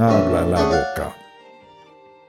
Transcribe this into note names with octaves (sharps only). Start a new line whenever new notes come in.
A#1 E3 C#4 E5
A3 C#4 D4 G#4 F#5
C#5 D5 F5 F#5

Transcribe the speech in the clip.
habla la boca.